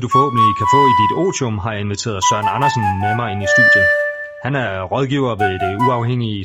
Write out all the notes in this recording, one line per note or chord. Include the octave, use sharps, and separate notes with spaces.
C#6
C#6
B5
B5
A5
A5
G#5
F#5
D5
F#5
F5
B5